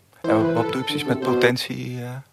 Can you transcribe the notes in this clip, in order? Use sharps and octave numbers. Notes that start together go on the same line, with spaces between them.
E3 C5
B4
A4
D3
C3
B2 C5